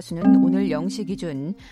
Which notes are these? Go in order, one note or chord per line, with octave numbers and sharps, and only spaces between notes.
G3 C4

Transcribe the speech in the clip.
수는 오늘 0시 기준